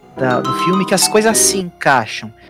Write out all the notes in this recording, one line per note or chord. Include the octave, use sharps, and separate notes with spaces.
D#3 G3 B3 E4
D#6 F#6
C6 E6
C6 E6
B5 D#6
F#5 A5
C2 C3 F#3 B3 D#4 D#5